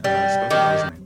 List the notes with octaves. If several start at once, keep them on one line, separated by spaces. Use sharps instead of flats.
G3
D#3 G4